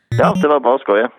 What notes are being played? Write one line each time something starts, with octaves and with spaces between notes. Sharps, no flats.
A#2
F3
F#3